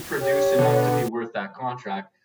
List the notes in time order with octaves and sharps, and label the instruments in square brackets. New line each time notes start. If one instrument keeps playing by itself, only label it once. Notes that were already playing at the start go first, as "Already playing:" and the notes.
[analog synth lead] G4 [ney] C#5
[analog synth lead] B2 [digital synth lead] D3 [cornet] B3